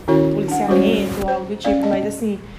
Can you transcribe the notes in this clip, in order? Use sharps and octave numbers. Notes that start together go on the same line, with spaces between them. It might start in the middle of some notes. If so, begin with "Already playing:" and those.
D#3 C#4 E4 F#4 C#5
D4 F#5
G3 G#3 C#4 F#4 C5 C#5
C5
C#4 D5 F5
D#5 A5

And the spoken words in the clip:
policiamento ou algo do tipo, mas assim,